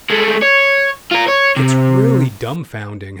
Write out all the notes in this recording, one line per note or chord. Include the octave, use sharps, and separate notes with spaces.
G#3 A3
C#5
F4 A#4
C#5
C3